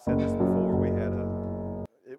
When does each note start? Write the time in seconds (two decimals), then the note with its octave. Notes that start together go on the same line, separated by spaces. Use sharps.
0.07 F#1
0.40 F#2
0.72 F#1